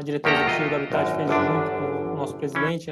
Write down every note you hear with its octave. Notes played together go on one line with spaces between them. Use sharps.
E2 D#3 A#3 G4 A4 A#5
F4 F#4 D#5
G#1 F#2
G1 F#2 D3 D4
E3 C#4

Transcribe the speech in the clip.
diretora executiva do Habitat fez junto com o nosso presidente,